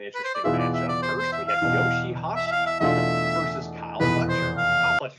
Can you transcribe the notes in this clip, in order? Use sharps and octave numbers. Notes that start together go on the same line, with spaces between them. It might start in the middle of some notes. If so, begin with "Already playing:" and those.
B4
C5
D5
E2 B2 B3 F4 G#4 E5
D5
E5
D5
C5
C5
E5
F5
E2 B2 B3
E5
E5
F5
E5
E2 B2 A3 D4 F4 E5
F1 E2 B2 B3 B4
C5
F5